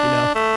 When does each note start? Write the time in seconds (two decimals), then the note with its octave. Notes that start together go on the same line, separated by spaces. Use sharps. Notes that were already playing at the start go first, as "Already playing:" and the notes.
Already playing: D4
0.35 A3